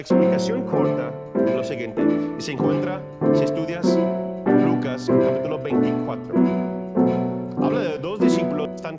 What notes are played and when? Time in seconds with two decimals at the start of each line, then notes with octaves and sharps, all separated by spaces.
0.10 A2 F#3 C4
0.72 D3 A3 C4
1.35 A2 G3 C4 E4
1.97 E3 A3 D4
2.59 D3 G3 C4
3.21 D3 A3 C4 E4
3.83 F#3 C4 E4
4.46 B2 G3 D4
5.08 C3 G3 C4 E4
5.70 B2 A3 D4
6.33 F#3 B3 E4
6.95 B2 F#3 A3 C4
7.57 D3 G3 C4
8.20 F#3 B3 E4